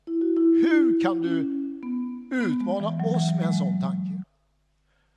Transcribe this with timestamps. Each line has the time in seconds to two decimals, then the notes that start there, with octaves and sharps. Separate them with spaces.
0.07 E4
0.21 F#4
0.36 E4
0.65 E4
1.24 C#4
1.83 B3
2.41 B3
2.61 G#3
2.80 E3
3.00 F#3
3.14 E3
3.29 F#3
3.43 G#3